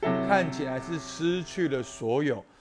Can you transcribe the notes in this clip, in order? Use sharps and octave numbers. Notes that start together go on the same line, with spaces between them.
C3 F#3 E4 A4